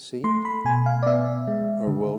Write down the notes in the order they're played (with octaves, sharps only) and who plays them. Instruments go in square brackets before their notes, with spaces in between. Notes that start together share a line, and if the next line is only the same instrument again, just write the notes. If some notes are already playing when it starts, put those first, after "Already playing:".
[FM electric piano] A3 C6
B5
B2 G#5
F5
D5
B3 E5
G#3
D3